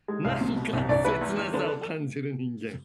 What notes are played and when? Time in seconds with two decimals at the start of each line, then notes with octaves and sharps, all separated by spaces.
0.08 G#3
0.25 C2 F5
0.41 C3
0.57 B2
0.73 C2
0.89 C2 D5
1.05 E4 B4
1.21 E2
1.37 E2
1.54 D3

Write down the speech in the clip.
なんか切なさを感じる人間。